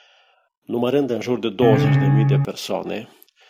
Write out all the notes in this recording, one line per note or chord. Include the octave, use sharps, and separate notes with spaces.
C3
D3
C#3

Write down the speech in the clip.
Numărând în jur de 20.000 de persoane,